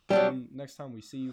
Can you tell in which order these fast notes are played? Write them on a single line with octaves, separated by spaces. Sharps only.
G3 D4 F#3